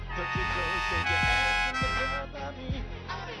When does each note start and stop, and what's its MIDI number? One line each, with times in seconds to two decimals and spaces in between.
0.10 1.02 66
0.10 1.02 68
0.10 1.02 75
0.10 1.02 81
0.10 1.02 82
1.04 1.68 72
1.04 1.68 76
1.04 1.68 78
1.04 1.68 80
1.73 2.19 58
1.73 2.19 72
1.73 2.19 76
1.73 2.19 79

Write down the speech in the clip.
Touch your toes, shake your ass in the club, mommy.